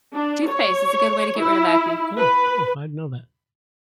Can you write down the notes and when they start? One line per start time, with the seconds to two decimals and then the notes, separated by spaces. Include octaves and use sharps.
0.14 D4
0.48 C#5
1.39 E4
2.18 B4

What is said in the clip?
Toothpaste is a good way to get rid of acne. Oh, cool. I didn't know that.